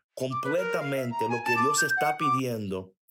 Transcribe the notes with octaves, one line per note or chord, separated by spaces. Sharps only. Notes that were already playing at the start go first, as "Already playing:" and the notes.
D6
B4
A#4
F5
E5
A#5
G#5
A5
D6
G6
F#5
D6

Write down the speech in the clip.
completamente lo que Dios está pidiendo,